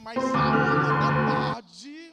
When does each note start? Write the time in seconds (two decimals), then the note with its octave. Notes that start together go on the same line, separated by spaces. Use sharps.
0.16 C4 C6
0.34 D2 D6
0.53 D3 F6
0.71 D3 D6
0.90 D2 C6
1.09 D2
1.27 D3